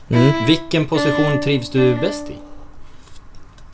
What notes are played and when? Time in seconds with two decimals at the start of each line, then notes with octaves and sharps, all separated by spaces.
0.13 E4
0.96 D4
1.76 D4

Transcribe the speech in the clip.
Mm. Vilken position trivs du bäst i?